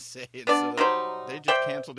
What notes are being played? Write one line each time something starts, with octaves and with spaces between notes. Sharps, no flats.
B3 D4 D5
F#3 G3 D#4 C5
C5 D5 E5 G5